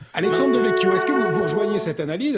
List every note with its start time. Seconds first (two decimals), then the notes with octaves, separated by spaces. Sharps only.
0.21 A3 F#4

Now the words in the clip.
Alexandre Devecchio, est-ce que vous, vous, rejoignez cette analyse?